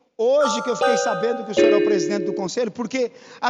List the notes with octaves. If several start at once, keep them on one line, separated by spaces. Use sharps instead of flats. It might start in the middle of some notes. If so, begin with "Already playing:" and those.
A5 D6 E6 F6
B4 C#5 G5 D#6 F#6 G6
D#4 F4 G#4 C#5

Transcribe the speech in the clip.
Hoje que eu fiquei sabendo que o senhor é o presidente do conselho, porque a